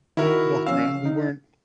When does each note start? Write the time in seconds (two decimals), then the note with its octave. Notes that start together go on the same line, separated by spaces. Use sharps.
0.17 D#3 E4 F#4 A#4
0.66 F3 C#4 F5 E6
1.03 D3 D#4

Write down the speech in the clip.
walked around. We weren't.